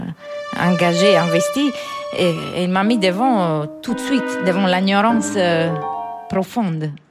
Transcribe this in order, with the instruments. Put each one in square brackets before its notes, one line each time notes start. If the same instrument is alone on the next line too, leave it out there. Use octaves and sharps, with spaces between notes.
[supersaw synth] D5
C#6
E6
[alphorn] D#4
D#4
[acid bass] C4 [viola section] D#4 [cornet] B4
[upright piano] G#2 D4 G6
[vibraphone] C5
A4 F#5 C#6
[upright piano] G5 [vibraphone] A#5
[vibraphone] F5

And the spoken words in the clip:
Engagé, investi, et, il m'a mis devant euh, tout de suite, devant l'ignorance euh, profonde.